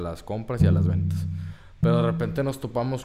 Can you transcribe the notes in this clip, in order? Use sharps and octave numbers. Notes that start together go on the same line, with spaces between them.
F#2 D#3 F#3 G3
E3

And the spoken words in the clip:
las compras y a las ventas. Pero de repente nos topamos